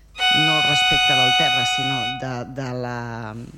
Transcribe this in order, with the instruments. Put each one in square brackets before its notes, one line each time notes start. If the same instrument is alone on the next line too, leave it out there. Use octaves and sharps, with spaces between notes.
[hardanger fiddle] F#5 D#6